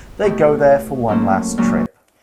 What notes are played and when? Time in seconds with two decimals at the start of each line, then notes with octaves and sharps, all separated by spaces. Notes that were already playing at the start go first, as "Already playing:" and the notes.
0.23 B2 A3 B3 E4 G4
1.08 F#3 A3 A#3 C#4 A4 C5
1.58 D2 A#2 F#3 G#3 C#4 C#5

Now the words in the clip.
They go there for one last trip.